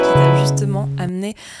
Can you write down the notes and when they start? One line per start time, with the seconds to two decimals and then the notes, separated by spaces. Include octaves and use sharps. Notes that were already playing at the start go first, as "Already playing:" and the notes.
Already playing: B2 F#3 C#4 E4 B4
0.15 C#3